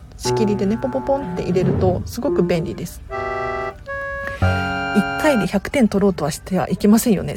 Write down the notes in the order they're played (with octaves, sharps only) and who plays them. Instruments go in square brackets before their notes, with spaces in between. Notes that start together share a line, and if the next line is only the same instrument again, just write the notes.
[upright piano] B2
F3
[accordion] B2 G4 E5
C#5
[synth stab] F#2 [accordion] C#3 G5 F6